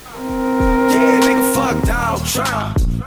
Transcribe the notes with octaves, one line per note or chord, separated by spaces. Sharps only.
C4 A#4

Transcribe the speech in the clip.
Yeah, nigga, fuck Donald Trump.